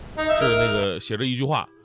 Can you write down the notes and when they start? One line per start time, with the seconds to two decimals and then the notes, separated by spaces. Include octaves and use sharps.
0.18 D#4
0.29 E5
0.41 A#4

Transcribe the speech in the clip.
是那个写着一句话，